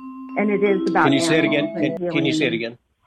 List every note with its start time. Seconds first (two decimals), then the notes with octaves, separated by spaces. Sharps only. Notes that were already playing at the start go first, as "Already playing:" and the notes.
Already playing: C4
0.29 C4
0.66 E4
1.03 E5
1.41 G#3
1.78 B4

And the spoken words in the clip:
and it is about. Can you say it again? Can, can, you say it again?